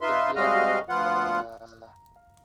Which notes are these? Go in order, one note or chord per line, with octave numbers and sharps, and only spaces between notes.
D#4 F4 B4 E5 C6
G3 G#3 C4 F#4 D#5 F5
D2 F3 B3 F4 F#5